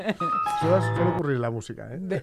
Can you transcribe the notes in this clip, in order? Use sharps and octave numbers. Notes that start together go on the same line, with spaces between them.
D#6
E6
G#5
A1
A6
A#1